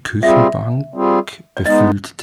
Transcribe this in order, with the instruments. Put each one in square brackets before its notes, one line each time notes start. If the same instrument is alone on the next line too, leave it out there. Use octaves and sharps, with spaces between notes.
[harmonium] G3 C4 F4 G#4 [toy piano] E5
[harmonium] G3 C4 F4 G#4
[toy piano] D5
[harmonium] G#3 B3 D#4 [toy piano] D#5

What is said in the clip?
Küchenbank, befüllt